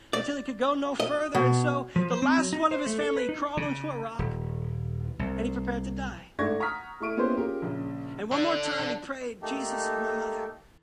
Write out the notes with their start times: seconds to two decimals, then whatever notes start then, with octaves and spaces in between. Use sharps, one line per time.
0.13 D5
1.00 D#5
1.35 B2
1.96 F3
2.11 C5
2.22 C4
2.38 F#3
2.53 D#4
2.71 C5
2.86 A3
3.01 A4
3.16 B4
3.29 D#4
3.57 C#3
4.19 D#1
5.19 C2
6.39 G#2 A3 D4 C#6 G#6 A#6
6.60 F#5 A#5 C#6 D#6 F6 B6
7.00 A3 E4 C#6 D7 D#7
7.17 A#3 B3 C#4 E4 G4 C5
7.37 C#4 F4 G4 G#4 A#4
7.62 A#1 C#3
8.32 D3 D4
9.42 A3 A#3 D#4 G4 A4